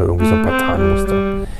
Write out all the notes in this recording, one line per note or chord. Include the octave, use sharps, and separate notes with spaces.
A3
C4
G3
G3